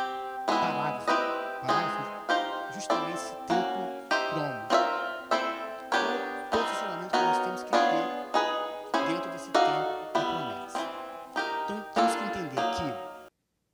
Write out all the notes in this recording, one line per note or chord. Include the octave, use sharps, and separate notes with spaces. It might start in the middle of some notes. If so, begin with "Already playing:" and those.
Already playing: C4 G4
E3 G#3 B3 E4
C4 E4 G4 B4 D#5
E3 G#3 C4 D#4 G#4
D#4 G4 C5 F5
C4 E4 A4 D5
A#3 C#4 F#4
D#4 G4 C5 E5
C4 F4 A#4 C#5 E5
C4 E4 A4 C5 E5
B3 D4 G4 A#4 C#5
E3 G3 C4 D#4
B3 D#4 F#4 A#4 C#5
B3 D4 F4 G#4 C#5
D#4 G#4 B4
C#4 E4 G#4 C5
D#4 F#4 A4 D5 F5
G3 B3 E4
E3 G#3 C4
D#4 G4 A#4
G3 A#3 D4 F4 A4
F#3 A#3 D#4